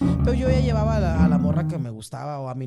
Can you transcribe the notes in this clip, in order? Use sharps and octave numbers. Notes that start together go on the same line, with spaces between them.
F1 D#2 F3 C#4
C#2
G1 D2
F2 F3 F#3 B3
D#3